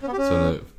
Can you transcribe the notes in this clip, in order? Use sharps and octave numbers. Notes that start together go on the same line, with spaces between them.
C#4
B3
G4
C#4